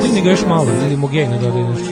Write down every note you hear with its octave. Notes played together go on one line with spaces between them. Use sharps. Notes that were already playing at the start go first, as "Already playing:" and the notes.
Already playing: G#2 F3 A3 C4 G#4
G#2 F3 A3 C4 G#4
C3 F3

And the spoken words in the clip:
Digni ga još malo, ili mu gej ne dodaje nešto.